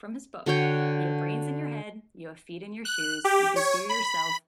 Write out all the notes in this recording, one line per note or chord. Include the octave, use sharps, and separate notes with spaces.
D3 F#4 C#5 G5
F#6
G4
C#5
B5